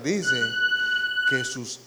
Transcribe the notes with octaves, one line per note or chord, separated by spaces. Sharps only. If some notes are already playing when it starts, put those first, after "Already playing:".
F#6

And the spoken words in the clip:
dice que sus